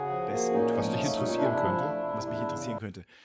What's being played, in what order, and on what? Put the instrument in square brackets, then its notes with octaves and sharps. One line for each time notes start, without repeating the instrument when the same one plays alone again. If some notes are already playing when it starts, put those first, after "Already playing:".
Already playing: [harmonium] C#3 F#4 G#4
F3
A#3
A#2 C#4 D#4
F3
A3
A#2
C3 D4 E4
F3
A3
C3
E2 D4 E4
C#3